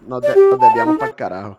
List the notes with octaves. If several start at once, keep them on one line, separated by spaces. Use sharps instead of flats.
D5
G4
A5
A#4
D#4
A4